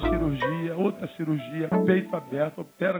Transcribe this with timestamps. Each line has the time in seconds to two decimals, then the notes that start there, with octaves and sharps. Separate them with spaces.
0.02 A1 D#4 F4 E5 D6
0.40 B4 C5 B5 C#6 G6 A#6
1.72 F#3 G#3 A3 D4 E4 A4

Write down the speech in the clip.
cirurgia, outra cirurgia, peito aberto, opera